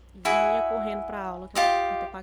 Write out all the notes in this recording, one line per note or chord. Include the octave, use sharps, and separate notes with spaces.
E4 F#4 G#4 E5
F4 G4 D#5